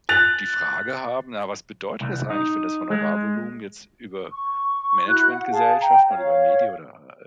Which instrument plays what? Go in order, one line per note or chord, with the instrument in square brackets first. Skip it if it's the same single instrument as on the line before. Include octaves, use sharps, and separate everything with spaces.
[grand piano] F#6 A6 F7
[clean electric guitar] C2
D#4
G#3
[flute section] C#6
E4 F#4 F#6
F#5
G#4 F5 A5
G5 A#5
C#5 F5